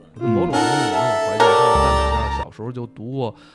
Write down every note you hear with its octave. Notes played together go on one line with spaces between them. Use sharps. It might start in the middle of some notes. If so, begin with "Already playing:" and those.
F4
C#4 D#4 A4 A#4 F#5
A4 E5
G4 A4 A#4 C#5 D5 F#5 A5 A#5
C#2 A5 A#5